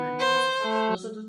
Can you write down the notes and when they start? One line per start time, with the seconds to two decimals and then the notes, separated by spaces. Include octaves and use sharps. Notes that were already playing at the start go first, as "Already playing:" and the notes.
Already playing: B3
0.19 C5
0.62 A3